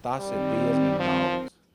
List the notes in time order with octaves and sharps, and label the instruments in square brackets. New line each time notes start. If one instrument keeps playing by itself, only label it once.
[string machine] D#3 C4 [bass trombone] G3
[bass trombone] F3